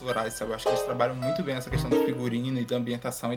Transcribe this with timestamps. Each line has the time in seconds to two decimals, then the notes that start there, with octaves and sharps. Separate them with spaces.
0.08 G6
0.66 G#4 A4 C5 D5 D#5 G5
1.22 E5
1.71 A1 C3 D#3
1.91 C#4 D#4 A4 A#4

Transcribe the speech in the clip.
Vorazes, sabe? Eu acho que eles trabalham muito bem essa questão do figurino e da ambientação e